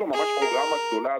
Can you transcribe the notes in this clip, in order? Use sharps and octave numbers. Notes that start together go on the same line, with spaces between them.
G#4
A#4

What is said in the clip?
לו ממש פרוגרמה גדולה,